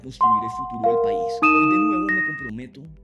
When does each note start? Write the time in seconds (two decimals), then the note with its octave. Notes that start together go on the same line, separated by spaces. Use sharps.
0.21 F#5 C6
0.84 A#4 F5
1.42 D#4 D#6 D#7 E7
2.09 A#6